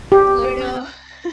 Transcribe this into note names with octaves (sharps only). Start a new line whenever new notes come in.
G4